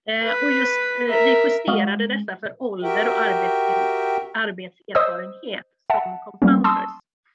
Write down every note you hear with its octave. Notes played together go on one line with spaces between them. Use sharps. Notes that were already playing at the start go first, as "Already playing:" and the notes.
B4
A#4 E5
G#3 F#4 D#5 F5
F#4 G4 A#4 E5 G5
C5 D#5 D#6 E6
E5 F#5 A5
F#3 G3 A#3 B3 C#4
A5 C6 C#6 D#6 E6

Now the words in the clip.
Eh, och just, eh, vi justerade dessa för ålder och arbetserfarenhet som confounders.